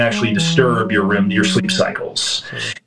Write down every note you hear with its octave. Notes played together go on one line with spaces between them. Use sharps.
G#3
E3
E3
F#3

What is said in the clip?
actually disturb your your sleep cycles.